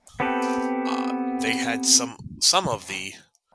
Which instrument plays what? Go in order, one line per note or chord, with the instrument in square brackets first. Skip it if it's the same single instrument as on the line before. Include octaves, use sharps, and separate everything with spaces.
[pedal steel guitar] B3 C4 G4 A4 B4